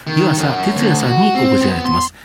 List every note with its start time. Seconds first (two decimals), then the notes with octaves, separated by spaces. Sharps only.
0.07 D#3
0.37 F#2
0.76 D2
1.05 F#4
1.35 C4
1.62 B3
1.85 C6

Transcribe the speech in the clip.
湯浅哲也さんにお越しいただいています。